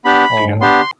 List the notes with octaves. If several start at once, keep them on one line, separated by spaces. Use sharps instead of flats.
B3 D4 G4 B5
B3 D4 G4 C6